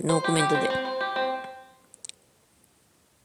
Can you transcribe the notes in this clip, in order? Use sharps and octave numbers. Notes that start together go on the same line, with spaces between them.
C5
G4
G4
C4
C4
C5
G4
C4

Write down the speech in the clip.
ノーコメントで。